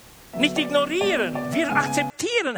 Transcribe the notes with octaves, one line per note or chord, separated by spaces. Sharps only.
D3 F#3 B3 E5
D5
B2 G#3 B3 D5
D5
E5
C#3 G#3 B3 G#5
G#5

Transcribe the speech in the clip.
nicht ignorieren. Wir akzeptieren,